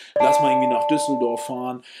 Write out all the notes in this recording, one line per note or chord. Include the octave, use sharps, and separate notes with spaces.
D5 A5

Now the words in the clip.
lass mal irgendwie nach Düsseldorf fahren,